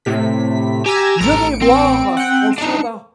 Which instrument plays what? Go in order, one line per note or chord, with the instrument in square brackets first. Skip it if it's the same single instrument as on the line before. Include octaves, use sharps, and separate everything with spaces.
[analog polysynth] A2 C3 B6
[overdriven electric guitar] G4 [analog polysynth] G#5 A#5 E6
[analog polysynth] A1 C#7 D7 [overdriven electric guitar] A4 A#5
[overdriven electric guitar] C4
[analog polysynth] F#5 G5
[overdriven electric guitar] D4 D#4 [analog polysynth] C#7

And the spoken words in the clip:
Je vais voir mon Sauveur